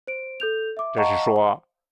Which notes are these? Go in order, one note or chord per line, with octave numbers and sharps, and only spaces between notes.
C5 D7
A4 G6 F7
E5 D6
D#5 F5 F#5 A5 A#5 C#6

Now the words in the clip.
这是说